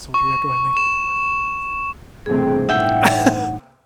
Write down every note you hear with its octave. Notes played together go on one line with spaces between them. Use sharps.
C#6
E7
E1 G2 C3 A3 C4 G#4
A2 D#4 E5 F#5 G5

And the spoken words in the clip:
soldier. Yeah, go ahead, Nathan. This question comes from my nine-year-old daughter,